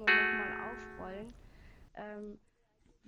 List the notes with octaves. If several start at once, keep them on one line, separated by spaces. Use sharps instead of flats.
A3 F#4 G#4